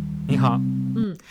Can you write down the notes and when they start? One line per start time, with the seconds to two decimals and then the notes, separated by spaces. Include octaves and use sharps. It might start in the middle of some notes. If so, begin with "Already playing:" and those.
Already playing: D#2 D#3 G3
0.30 C3 G3 C4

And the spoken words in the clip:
你好。嗯，